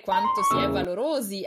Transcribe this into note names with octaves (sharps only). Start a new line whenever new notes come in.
A#5
C6
C#6
E2 C#3 E3 A#3 E6